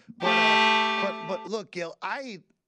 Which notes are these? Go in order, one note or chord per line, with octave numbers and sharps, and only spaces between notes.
A3 G4